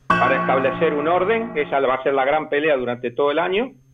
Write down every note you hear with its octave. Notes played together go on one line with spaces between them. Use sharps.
A#1 C#6 F#6 G6 E7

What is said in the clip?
para establecer un orden, esa va a ser la gran pelea durante todo el año,